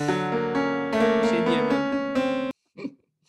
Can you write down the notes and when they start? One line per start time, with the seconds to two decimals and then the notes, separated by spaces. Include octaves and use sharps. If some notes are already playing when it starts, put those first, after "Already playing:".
Already playing: D3
0.08 F#3
0.32 A#3
0.55 C#4
0.93 A3
1.00 A#3
1.23 A#3
1.46 B3
1.70 C#4
1.92 C#4
2.15 C4